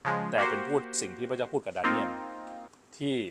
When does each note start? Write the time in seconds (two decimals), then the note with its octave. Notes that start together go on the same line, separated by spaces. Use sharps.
0.05 C#3 F3 G#3
0.38 A#3 F#4 G4 C5
1.84 A#3 C4 D#4 F4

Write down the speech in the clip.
แต่เป็นพูดสิ่งที่พระเจ้าพูดกับดาเนียลที่